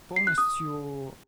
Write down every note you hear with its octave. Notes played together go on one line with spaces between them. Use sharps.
C7
F#6
D#6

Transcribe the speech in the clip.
полностью